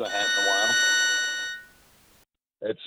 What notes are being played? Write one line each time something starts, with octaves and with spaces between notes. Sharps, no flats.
F#6 A#6